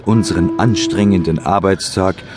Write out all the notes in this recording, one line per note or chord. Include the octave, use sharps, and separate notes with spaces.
E4